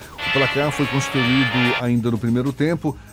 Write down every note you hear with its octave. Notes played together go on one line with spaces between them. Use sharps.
F3 G#3 A3 D4
G#2 D3 C#4
A#2 F#3 G#3 A#3 D4 D5
D#3 G#3 C4 D4 F4 A#4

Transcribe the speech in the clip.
O placar foi construído ainda no primeiro tempo.